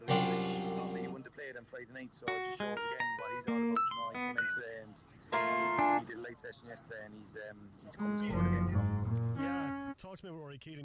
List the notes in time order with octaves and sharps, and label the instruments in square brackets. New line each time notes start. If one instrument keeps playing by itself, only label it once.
[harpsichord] C2 F#2 G3 D4 F4
[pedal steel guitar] F#4
G#3
A#4
A#5
B4
A#3
E6
C6
B3
F#6
[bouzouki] A3 A#3 F4 [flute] C6
[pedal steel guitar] D4 [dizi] G#5
[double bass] G#3
F#1 F3
G#2
A#2
C#4